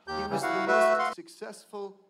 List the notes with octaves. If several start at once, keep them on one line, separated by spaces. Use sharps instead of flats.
D#2 G4 G6
C#3 E3 G3
E4 F#4 F5 F#5
A3 F#4 B4 E5
F5 F#5 C6